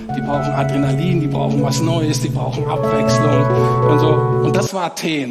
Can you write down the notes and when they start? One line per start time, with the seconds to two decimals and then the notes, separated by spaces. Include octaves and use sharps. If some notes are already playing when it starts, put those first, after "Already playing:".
Already playing: A3
0.09 C#3 F#5
0.26 F#5
0.34 C#3 E5
0.59 C#3
0.84 C#3
1.09 C#3
1.34 A3
1.58 B2 B4
1.83 B2
2.09 C#3
2.34 C#3
2.57 C#3 A4
2.76 C#5
2.83 A3 E5
3.08 B2 C#5
3.32 B2 B4
3.50 F#4
3.57 B2 A4
3.82 B2 B4
4.02 F#4
4.08 C#3 A4
4.32 A3 F#4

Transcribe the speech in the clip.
Die brauchen Adrenalin, die brauchen was Neues, die brauchen Abwechslung und so. Und das war Athen.